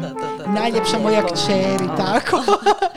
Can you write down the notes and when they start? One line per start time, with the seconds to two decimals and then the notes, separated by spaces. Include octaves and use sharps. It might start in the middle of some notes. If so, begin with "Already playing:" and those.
Already playing: C4
0.15 A4
0.45 G#3 G#4
0.60 G3
0.74 F#3 A4
0.84 F3
1.03 E3 A4
1.18 F3
1.33 D3 G#4
1.44 C#3
1.53 B2
1.63 C3 G4
1.78 D3
1.93 D#3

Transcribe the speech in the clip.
Da, da, da, Najljepša moja kćer i tako.